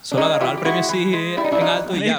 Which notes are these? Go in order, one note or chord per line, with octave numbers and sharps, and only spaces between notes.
D4
G#3 C#4 D#4
E3 F4 G4
G4
G#3 E4 F#4
E3
G#3
G3 E4
D#4
D4 E4
E3 D#4 F4